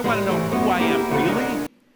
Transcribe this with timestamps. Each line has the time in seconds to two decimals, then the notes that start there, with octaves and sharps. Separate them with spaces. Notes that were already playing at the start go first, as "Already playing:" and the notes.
0.04 A2 G3 G#3
0.29 G#2 E3 A3
0.52 F#2 A2 B3
0.80 A#3 E4 G4 G#4 B4
1.10 D2 C#3 F4 A4 F#5
1.28 C#4 D4 A#4 D#5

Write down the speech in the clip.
want to know who I am really,